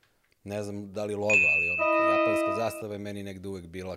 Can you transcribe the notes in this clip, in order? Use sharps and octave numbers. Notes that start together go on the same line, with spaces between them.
D#7 E7
E4 D#5